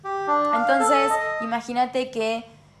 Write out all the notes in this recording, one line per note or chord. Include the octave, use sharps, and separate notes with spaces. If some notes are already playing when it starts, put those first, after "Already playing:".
G4
D4
F5
A4
D#5